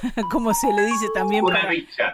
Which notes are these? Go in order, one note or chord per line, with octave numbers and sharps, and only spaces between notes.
B5
B5
A#5
G#5
G#6
C#6
A4
G#5
G5
F7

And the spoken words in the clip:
como se le dice también una para, bicha.